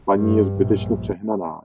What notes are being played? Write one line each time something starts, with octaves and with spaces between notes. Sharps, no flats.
G2
A#1